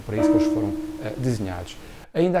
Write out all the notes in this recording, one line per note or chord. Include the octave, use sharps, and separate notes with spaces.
D#4 E4 D5